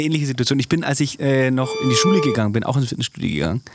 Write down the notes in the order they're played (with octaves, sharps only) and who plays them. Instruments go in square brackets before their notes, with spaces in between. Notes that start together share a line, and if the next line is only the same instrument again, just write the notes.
[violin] A4 D6